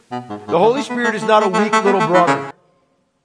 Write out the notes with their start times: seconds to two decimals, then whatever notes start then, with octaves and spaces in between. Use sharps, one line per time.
0.12 B2
0.30 G#2
0.48 G#2
0.62 D#3
0.76 A3
0.89 B3
1.04 A3
1.22 A3
1.40 A3
1.54 A3
1.59 G#3
1.73 A3
1.86 B3
2.00 A3
2.14 E3
2.27 C#3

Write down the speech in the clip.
The Holy Spirit is not a weak little brother.